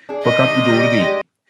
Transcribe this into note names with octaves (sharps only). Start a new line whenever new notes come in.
D4 G#4
C3 D#5
D#3 G3 D4
C3
D#3 G3 D4
D#3
G#3 D4 G4